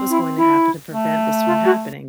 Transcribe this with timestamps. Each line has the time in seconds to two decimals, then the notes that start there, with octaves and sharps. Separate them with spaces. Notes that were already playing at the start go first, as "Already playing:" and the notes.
Already playing: C4
0.10 E4
0.37 E4
0.93 A3
1.47 F4
1.65 F#4